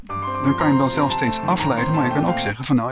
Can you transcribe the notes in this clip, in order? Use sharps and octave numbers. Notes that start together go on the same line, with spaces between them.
G2 D6
C4 C6
D6
F3 C6
C4 A#5
F3 C6
C6
C3 A#5
C4 A5
A3
D#3
A2 A#5
C4 C6
A3 A5
A#2 G5
C4 F5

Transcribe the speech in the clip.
dan kan je hem wel zelf steeds afleiden, maar je kan ook zeggen van nou,